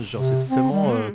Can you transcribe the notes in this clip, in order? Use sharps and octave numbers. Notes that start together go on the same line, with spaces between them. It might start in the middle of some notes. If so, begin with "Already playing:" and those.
C3
C4
G3